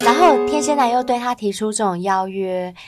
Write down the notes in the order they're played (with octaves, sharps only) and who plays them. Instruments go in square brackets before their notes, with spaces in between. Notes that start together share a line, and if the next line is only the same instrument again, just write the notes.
[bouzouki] B3 G#4 C5 C#5